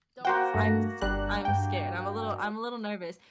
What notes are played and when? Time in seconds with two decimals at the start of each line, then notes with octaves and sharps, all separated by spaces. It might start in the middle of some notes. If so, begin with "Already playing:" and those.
0.25 A#3 F#4 C5 F#5 G5
0.54 G2 A3
1.01 G1 G3 D4 F#6
1.45 G2 G5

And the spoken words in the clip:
don't be scared. I'm I'm scared. I'm a little I'm a little nervous.